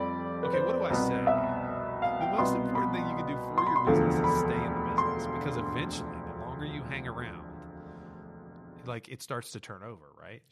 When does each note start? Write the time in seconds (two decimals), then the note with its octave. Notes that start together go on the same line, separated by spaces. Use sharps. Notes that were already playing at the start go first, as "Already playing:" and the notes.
Already playing: F2 G3 C4 D5 B5
0.43 B4
0.53 C5
0.90 C2 B2 B3
1.27 E5
2.02 F5
2.21 G5
2.38 C2 B2 B3 C6
2.75 B5
3.58 C6
3.67 B5
3.76 C6
3.87 E1 D2 D3 F3
4.24 B5
4.98 C6